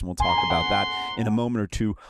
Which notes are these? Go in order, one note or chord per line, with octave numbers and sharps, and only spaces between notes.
G#5 C6
A#5
G#5
F#5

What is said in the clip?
And we'll talk about that in a moment or two.